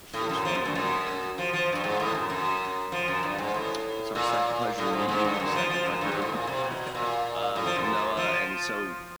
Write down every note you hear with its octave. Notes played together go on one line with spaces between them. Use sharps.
A2
F#2
F3
F#2
G2
F#2
F3
F3
G2
G#2
A2
F#2
F#2
F3
F#2
G2
G#2
A2
A#2
A2
G#2
G#2
G2
F#2
F3
F3
F#2
G2
G#2
A2
A#2
C3
B2
A#2
A2
F3
F#2
F3